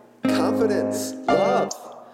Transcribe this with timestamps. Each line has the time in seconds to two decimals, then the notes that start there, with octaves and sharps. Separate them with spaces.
0.25 G#2 C4 D#4
1.28 G#1 D2 G3 D5 F5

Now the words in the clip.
confidence, love.